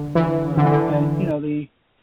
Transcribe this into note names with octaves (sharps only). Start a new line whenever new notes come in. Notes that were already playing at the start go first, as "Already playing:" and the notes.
Already playing: D3
E3
D3
E3
D3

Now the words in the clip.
Um, and you know, the